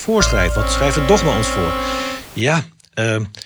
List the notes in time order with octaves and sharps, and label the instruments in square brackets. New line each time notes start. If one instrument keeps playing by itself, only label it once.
[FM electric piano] A1 D5 F6 [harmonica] C6
[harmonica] C4 C#4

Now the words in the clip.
voorschrijft. Wat schrijft het dogma ons voor? Ja, Ehm,